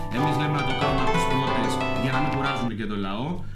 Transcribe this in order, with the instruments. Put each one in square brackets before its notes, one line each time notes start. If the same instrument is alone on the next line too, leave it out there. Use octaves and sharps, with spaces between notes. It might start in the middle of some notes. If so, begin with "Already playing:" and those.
Already playing: [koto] E3 D4
B2 G3 B3
G5
F#5
C3 F#3 A3 E5
C5
A4
B4
B4
C3 F#3 B3 D4 C5
F#5
E5
E5
C3 G3 D4 C5
D5